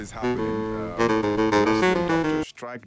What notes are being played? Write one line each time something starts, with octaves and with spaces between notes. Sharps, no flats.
B2
A2
A#2
A2
G#2
A2
G#2
A2
F#3
F3
E3
D#3